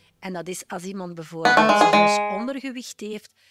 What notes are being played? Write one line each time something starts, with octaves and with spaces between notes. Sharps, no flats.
B3
A3
G#3
G#4
G#3